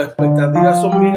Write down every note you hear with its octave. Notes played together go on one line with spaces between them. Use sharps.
D3
F3
G3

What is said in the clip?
expectativas son bien